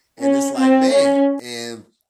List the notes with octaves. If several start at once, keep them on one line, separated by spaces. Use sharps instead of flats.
C#4
C4
C#4